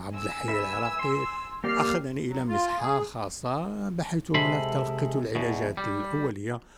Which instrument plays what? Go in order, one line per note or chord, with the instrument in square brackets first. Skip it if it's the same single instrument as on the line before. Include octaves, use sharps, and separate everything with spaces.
[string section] G#5 E6
[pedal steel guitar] B4 E5
C6
[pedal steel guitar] A#3 G4 D5 [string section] F6 C7
[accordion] F#3
F4
G#4
[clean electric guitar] C3 G#3 A4 B5 C6
E2 B2
G3